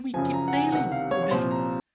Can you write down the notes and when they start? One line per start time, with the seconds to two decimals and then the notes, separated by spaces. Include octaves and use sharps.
0.14 F#2 C#3 F3 G#5
0.33 A#5
0.48 F#5
0.53 G#5
0.72 C2 C3 D#3 F#5
0.92 F5
1.11 C#5
1.23 C#5
1.31 C2 A#2 F3 C5
1.51 A#5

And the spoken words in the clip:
we keep failing to obey.